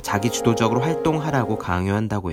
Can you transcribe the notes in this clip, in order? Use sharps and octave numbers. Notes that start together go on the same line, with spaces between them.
C#3 A#3 C4 C#4 G#4 A#4